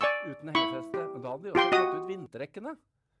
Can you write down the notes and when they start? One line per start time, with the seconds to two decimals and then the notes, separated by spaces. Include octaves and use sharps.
0.01 D5 G#5 C#6 E6
0.55 E4 B5 C#6
0.94 G4
1.55 F4 G4 G5 C6
1.72 F#4 D#5 D#6